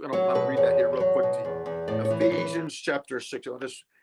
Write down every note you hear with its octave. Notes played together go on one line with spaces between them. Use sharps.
F#3 C#5
B2 B4
E2 C#5
E2
F#3
B2
E2
E2
A2 D5
C#5
E3
C#5
E3
B4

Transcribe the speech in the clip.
I don't want to read that here real quick to you. Ephesians chapter 6, on this